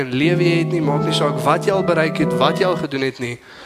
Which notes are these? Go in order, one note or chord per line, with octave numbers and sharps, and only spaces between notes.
D#3 A3 C4 F#4
D#3 A3 G#4 A4 F#5
G#3 E4
F#3 G4 E5
E3 F3 A#3 F#4 B4
D#5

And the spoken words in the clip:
in lewe jy het nie, maak nie saak wat jy al bereik het, wat jy al gedoen het nie.